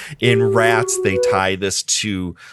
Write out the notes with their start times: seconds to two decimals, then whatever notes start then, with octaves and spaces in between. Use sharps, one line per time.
0.23 G4
0.58 F#4
1.12 B4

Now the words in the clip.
in rats they tie this to.